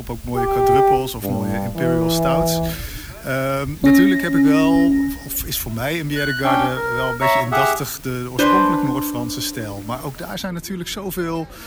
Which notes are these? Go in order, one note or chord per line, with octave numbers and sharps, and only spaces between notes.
G4
G2
E3
C#4 A#6
F#6
C#4 D4 G5
A#4
C#5 E5 A#5
G4 G#4 E5 F#5
D4 B4 C5 G#5